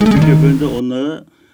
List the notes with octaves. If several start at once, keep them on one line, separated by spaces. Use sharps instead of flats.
G#3
A3
G#3
D3
D#3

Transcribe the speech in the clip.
Şefik Efendi onlara